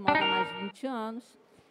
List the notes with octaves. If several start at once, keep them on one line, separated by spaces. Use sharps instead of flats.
D4
D#4
A#4